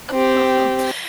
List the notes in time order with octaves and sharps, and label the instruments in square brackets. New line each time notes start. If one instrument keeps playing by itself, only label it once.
[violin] C4 G4